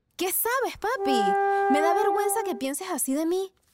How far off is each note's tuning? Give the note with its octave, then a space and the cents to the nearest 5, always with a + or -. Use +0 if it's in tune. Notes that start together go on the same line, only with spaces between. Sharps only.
G4 +25